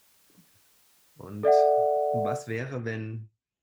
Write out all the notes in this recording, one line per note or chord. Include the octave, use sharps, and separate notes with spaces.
A4 D5 E5 F#5